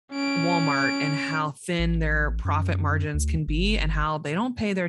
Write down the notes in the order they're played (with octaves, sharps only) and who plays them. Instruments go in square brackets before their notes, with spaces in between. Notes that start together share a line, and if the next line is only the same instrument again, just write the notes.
[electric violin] C#4 D7
[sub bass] A1
F#2
D2
G1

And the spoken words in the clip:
Walmart and how thin their profit margins can be and how they don't pay their